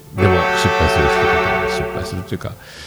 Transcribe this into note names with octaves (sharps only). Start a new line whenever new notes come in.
F#3 A3 G4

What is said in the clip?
でも失敗する人だと思います。失敗するというか、